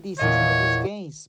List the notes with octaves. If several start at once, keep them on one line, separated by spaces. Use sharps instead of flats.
E2 A#2 C#5 D#5